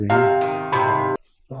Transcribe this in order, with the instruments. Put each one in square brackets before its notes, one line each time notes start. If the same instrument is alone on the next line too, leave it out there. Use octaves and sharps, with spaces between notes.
[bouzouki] C3 [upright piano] F5
[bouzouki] D#3
[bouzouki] C3 [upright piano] B5